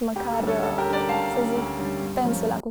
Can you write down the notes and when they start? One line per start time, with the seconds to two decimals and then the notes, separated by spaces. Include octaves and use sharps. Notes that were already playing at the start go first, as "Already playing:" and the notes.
0.16 D2 G4
0.32 A4
0.39 D3 G3 C#4
0.47 A4 C#5
0.62 D2 A4
0.78 G4 A#4
0.85 D3 G3 C#4
0.93 A#4 D5
1.08 D2 F5 A5
1.32 D3 G3 C#4
1.55 D2
1.78 D3 G3 C#4
2.01 G2
2.24 F3 A#3 C#4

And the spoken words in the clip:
măcar, uh, să zic, pensula cu